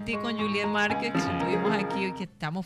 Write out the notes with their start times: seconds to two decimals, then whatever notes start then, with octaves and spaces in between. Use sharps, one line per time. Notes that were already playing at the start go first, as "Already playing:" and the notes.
Already playing: G#2
0.13 G#3 C#6
0.38 G#2 C#6
0.64 G#3 A#5
0.89 C#2 G#5
1.14 C#3 F3
1.40 C#2 A#4
1.52 G#4
1.65 C#3 F3 G#4
1.78 A#4
1.90 F2 A#4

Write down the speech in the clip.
ti con Juliet Márquez, que Sí. la tuvimos aquí y que estamos